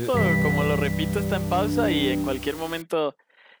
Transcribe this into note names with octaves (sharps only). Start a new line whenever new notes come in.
C2 G2 E3 B6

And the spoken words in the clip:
esto, como lo repito, está en pausa y en cualquier momento,